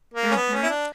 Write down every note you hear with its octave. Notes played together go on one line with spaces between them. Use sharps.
A#3
C#4
B3
C#4
E4
D4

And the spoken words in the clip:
Угу.